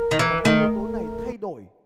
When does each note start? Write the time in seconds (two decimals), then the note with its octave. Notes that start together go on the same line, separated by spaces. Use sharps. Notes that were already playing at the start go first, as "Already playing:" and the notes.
Already playing: A#4
0.11 D#3
0.19 E3 A#4
0.45 D#3 A3